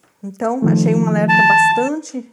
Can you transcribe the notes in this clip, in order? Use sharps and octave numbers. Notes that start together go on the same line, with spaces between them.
D#3 F3 A3
A5